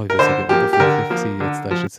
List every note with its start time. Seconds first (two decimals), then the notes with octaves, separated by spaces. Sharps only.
0.10 A#4
0.19 D3 C5
0.49 F3 A#3 G4
0.73 G4
0.80 D3 A#4
1.10 F3 A#3
1.40 D3
1.71 F3